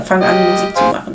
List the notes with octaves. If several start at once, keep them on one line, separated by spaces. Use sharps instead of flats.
G4 D#5
G#4 C5 F5